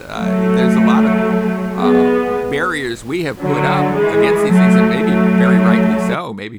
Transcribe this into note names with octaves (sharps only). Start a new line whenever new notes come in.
F#3 A3
G#3 B3
D3 F#3
E3 G#3
F#3 A3
F#3 A3